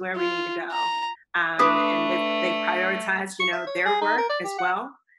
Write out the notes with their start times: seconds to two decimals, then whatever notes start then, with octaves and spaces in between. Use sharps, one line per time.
0.17 F4
0.72 A#5
1.59 A3 D4 B4 D#6
3.40 C#6
3.53 E5
3.67 C#5
3.86 G#4
4.01 D#4
4.18 A#4
4.30 D5
4.44 G4
4.58 F#5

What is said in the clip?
where we need to go. Um, and they've, they've prioritized, you know, their work as well